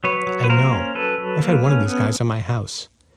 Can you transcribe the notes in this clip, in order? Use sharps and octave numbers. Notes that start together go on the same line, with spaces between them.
F#3 B4 C#5
F#3
B4
A#3 A#4 C5
C#4
F#3 A4 B4
F#3
A#3
C#4
B3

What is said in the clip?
I know. I've had one of these guys in my house.